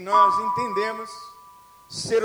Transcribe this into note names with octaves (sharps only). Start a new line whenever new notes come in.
B5 D6